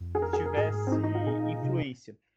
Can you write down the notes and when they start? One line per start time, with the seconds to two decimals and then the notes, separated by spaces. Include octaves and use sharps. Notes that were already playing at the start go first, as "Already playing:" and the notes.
Already playing: F2
0.15 G#4
0.22 A#4
0.33 G#4
0.46 A#4
0.57 G#2 G#4
0.87 C4
0.92 D#4
1.03 D#4
1.15 F4
1.26 A#2 G#4
1.62 C3